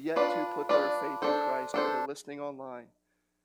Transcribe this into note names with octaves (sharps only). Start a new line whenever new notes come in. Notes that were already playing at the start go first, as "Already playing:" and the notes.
D4 F4 B4 D5
D4 F4 B4 D5
D4 A4 C5
D4 A4 C5